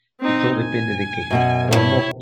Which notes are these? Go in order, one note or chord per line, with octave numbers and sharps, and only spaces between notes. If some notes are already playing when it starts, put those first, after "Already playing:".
C4 D#4
G#5
F#2 B2 F#5
D2 G2 E4 C#5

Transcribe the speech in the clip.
y todo depende de qué, cómo